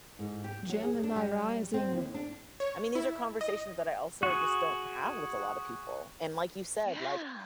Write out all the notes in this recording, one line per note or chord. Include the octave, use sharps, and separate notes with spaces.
G#2
G4
F#3
G#4
D4
G3
C4
D#2
D4
C#5
E4
D#5
F#4 G#4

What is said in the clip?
Gemini Rising. I mean, these are conversations that I also just don't have with a lot of people. And like you said, like